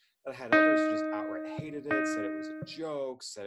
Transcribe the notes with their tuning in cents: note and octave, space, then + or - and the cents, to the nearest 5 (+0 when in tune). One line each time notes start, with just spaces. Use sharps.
D#4 +5
D#4 +0